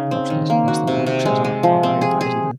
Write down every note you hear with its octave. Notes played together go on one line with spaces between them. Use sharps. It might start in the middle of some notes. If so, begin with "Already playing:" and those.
Already playing: C#3 D#4
C4
D#3
A#3
F#4
C3
C3
G#3
G#3
F3
C4
G#4
G#4